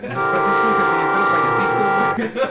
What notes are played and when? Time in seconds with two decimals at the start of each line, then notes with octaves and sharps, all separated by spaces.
0.15 D3 E3 C4 G4 A#4